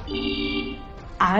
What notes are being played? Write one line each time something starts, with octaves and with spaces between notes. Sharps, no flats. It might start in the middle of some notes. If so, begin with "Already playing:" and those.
A#3 C#4 D4 G4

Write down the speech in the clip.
A